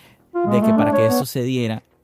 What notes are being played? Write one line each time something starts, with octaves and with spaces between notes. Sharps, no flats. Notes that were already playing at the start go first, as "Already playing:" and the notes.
F4
G#3
A3
D4
C#5
B3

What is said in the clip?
de que para que esto se diera,